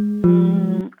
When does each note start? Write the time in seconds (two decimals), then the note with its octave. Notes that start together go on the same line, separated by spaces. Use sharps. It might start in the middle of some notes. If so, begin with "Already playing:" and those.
Already playing: G#3
0.24 F3